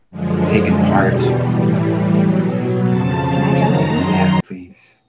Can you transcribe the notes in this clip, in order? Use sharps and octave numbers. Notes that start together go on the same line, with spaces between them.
F#2 D3 F3 G#3
E2 B2 G3
A2 E3 G3
B2 F#3
F2 C#3 F3 A5
A5
F#2 D#3 F#3 A#5
C6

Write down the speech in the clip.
taking part. Can I jump in? Yeah, please.